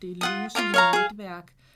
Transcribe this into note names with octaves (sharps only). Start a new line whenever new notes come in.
F4 F#5 D#6
F4 D#5 F5 D6
C#5 F5 A#5
G#4 F5